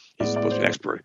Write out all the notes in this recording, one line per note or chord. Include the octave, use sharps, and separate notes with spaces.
A2 G#3 B3 D5
D5
C5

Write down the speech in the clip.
He's supposed to be an expert.